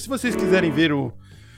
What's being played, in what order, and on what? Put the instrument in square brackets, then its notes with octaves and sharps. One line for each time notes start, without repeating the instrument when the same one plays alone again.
[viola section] F#3 G#3 A3 D4 E4 F#4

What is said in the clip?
Se vocês quiserem ver o-